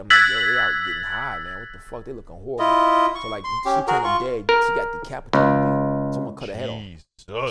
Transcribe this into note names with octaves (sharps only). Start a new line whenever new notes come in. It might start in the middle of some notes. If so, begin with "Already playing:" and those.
E6 F#6 G#6 A6 B6 F#7
E4 F4 D#5
C#6
C6
C#4 G4
F#4 G#4 A#4
F4 C#6
A#4
C#2